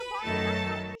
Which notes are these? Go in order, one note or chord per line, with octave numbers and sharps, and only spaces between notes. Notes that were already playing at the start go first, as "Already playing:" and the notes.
Already playing: B4 B5
F#2 D#3 F#3 A3 A4 A5